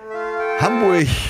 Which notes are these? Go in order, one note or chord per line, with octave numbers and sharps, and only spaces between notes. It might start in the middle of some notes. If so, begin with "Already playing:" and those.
Already playing: A3
E5
F4 F5
A4 G5
C4 A5